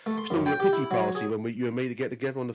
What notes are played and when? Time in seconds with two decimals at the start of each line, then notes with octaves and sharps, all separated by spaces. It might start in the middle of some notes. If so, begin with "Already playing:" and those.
0.06 A3
0.18 C6
0.30 F#2
0.46 G5
0.60 G4
0.73 E4
0.91 F#3
1.15 G#4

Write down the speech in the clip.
It's normally a pity party when we, you and me to get together on the